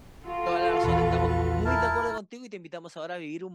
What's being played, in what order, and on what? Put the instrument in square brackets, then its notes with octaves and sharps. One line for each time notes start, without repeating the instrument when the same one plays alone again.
[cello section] F4 F#4 A4
[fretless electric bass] A#1 E2 [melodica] B4
[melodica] E4 A#4 A5